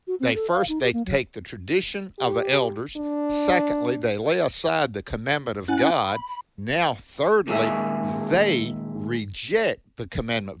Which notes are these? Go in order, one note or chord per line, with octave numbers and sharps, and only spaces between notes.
F#4
C4
A4
F5
D#4
G4
A#3
F#3
G4
D4
C#4 E4 F#5 G#5 F#6 A6
B5
A#2 D#3 G#3 G#4 E5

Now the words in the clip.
They first, they take the tradition of the elders. Secondly, they lay aside the commandment of God. Now, thirdly, they reject the commandment.